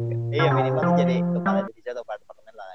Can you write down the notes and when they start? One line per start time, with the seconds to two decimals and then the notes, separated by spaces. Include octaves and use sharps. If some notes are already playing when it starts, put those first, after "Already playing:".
Already playing: A#2
0.39 C#3
0.51 C3
0.82 F3
1.46 G3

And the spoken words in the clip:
Iya minimal lu jadi kepala divisi atau kepala departemen lah.